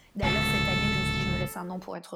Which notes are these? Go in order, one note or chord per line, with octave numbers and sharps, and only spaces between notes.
D1 C#2 B2 A4